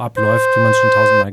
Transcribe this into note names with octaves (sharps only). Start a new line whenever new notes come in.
C5